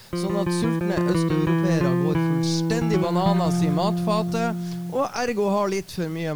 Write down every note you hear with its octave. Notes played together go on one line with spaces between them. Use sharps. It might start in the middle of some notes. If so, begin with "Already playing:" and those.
F3
F3
F3
E3
F3
F3
E3
D#3
E3
F3
E3
E3
F#3
F3
F3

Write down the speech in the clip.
Sånn at sultne østeuropeere går fullstendig bananas i matfatet, og ergo har litt for mye